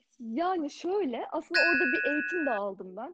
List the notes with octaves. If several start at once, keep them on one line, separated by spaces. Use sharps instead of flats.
F#6 G#6 A#6 D#7 E7